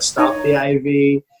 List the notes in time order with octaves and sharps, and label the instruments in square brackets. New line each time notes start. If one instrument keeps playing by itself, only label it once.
[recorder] D#4 [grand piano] C#5